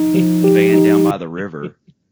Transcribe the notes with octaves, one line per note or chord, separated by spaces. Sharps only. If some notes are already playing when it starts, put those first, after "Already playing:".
Already playing: F3 D#4
F3
G4
D#4